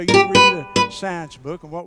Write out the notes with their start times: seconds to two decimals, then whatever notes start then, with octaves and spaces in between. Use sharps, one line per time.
0.08 A#4
0.14 G4
0.35 B4
0.76 B4